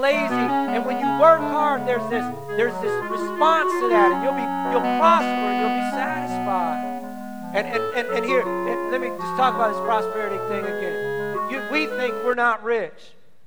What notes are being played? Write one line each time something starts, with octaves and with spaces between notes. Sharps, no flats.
F#3 A3
B2 B3
C#3 C#4
G#3 B3
C#3 B3
C#3 C#4
G#3
A2 D4
G#3 C#4
C#3 B3
A2 A3
A2 B3
C#3
G#3 G#4
F#3
B2 G#4
G#3 F4
F#4
G#3 F4
F#4
G#3 F4
F#4
G#3 F4
F#4
F#3 F4
F#4
F#3 F4
F#3 C#4
F#3
F#3
B2
G#3 B3
G#3 A3
B2 B3
B2
G#3
G#3
F#3 C#4
B3
B2
B3
F#3 B3
F#3
G#3
C#3
G#3 B3
G#3
F3
C#3
A2 A4
A2 B4
F#3 A4
F#3 F#4
F#4
C#3 F4
C#3
G#3
F3
F3 F#4
G#3
C#3
F#3
G#4
A2 A4
A2
B2
G#3
B2 G#4
G#3
C#3
G#3
G#3 F#4
G#3 G#4
B2 A4
G#3 B4
C#3 A4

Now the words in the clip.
lazy. And when you work hard, there's this there's this response to that, and you'll be you'll prosper and you'll be satisfied. And and and, and here, let me just talk about this prosperity thing again. You, we think we're not rich.